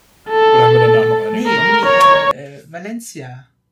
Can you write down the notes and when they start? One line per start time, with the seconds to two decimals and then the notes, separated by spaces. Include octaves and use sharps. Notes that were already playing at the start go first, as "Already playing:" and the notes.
0.30 A4
1.47 A#4
1.86 C#5